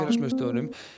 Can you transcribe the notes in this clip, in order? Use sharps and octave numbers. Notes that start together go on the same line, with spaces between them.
A#3
C4
A#3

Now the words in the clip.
félagsmiðstöðunum